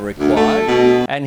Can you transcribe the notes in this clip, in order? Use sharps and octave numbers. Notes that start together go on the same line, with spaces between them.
D2
A3
B2